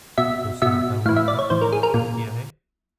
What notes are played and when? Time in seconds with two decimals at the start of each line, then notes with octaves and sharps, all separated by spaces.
0.18 B2 E5
0.62 B2 E5
1.06 A2 F5
1.09 E3
1.16 E5
1.28 D5
1.39 C#5
1.50 A2 E3 C5
1.61 A#4
1.73 G#4
1.83 A#4
1.94 A#2